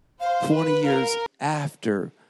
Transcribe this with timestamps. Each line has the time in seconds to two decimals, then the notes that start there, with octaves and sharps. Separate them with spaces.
0.20 C5 F5
0.53 B4
0.85 A#4 F5